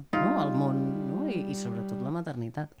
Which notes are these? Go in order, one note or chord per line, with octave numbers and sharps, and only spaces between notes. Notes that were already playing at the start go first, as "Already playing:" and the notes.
G3 D#4 F4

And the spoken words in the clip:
no? el món no? I, i sobretot la maternitat.